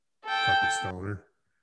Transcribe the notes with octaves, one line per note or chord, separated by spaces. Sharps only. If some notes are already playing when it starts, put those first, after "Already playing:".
A4 G5